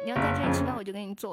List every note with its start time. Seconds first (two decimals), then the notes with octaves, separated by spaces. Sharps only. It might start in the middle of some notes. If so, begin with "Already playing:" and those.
Already playing: C#5
0.16 F#1
0.43 F2 C#3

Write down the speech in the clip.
你要在这里吃饭，我就给你做。